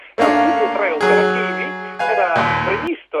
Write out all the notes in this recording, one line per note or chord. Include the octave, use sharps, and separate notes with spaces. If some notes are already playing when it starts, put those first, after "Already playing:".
A3 A#3 C#4 D4 F5
F#3 G#4
B4 F5 G#5
D#2 A#2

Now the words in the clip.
erano tutti e tre operativi, era previsto,